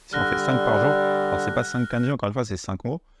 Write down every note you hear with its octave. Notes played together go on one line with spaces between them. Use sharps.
D3 G3 F6 F#6 A#6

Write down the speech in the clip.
si on fait 5 par jour, alors c'est pas 5 kanji, encore une fois, c'est 5 mots,